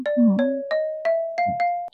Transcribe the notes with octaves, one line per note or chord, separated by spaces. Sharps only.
D5
C#5
D#5
E5
F5
F5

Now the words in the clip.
うん。